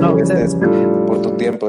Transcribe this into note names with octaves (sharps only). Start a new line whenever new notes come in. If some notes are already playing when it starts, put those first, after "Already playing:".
Already playing: F2 C#3 E3 G3 C#4
A2 G3 D4 F4 A4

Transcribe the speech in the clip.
por, este, por tu tiempo,